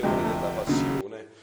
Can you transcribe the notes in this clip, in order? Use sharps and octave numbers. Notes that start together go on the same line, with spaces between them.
G1 F2 C3 G#3
A3
D#2 C#3 F#3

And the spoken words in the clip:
ore della passione.